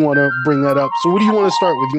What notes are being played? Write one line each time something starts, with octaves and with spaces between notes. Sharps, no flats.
G6
F6
E6
C#6
C6
A#5
C6
G#5
A#5
C6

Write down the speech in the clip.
want to bring that up. So, what do you want to start with? You